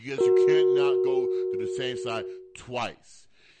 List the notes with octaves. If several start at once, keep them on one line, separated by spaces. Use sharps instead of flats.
F#4 A#4